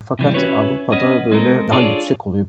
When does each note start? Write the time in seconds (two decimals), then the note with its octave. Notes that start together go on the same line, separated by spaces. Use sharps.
0.19 C3 E3 G3
0.34 C#4 E4 F#4 B4 C#5
0.92 B3 C#4 D#5
1.31 G#3 C4 A4 A#4
1.72 D4 F4 G#4 A4 C#5 D5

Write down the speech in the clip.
Fakat Avrupa'da böyle daha yüksek oluyor.